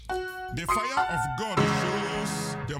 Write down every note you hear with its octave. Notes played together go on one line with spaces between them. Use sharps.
F#4
C6 D#6 C7 C#7
F#5 A5 F6 F#6
G1 E2 C#3 G#3 E6